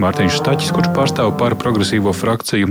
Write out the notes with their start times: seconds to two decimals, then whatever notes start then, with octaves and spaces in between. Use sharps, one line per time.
0.10 F2 D3
0.33 D3
0.38 D#3
0.51 G2
0.65 F3
0.92 D#3
1.20 D3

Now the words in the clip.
Mārtiņš Staķis, kurš pārstāv par progresīvo frakciju,